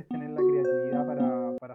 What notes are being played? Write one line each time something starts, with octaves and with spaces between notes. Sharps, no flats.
B3
F#4
C5
B3
B3